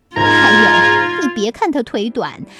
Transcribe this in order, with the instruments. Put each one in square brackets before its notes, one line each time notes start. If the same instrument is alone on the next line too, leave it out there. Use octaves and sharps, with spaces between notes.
[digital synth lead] G#2 [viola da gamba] F4 [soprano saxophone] A#5 [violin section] F6 G#6